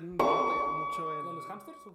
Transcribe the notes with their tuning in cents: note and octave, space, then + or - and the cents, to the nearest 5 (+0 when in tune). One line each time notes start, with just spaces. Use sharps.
C#6 +40